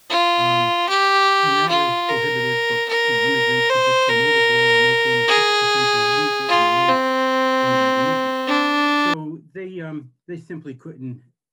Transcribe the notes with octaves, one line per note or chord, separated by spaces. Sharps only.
F4
G4
F4
A#4
A#4
C5
A#4
G#4
F4
C4
D4